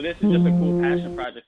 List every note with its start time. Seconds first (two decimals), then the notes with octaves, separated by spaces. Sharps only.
0.23 G#3
0.30 F3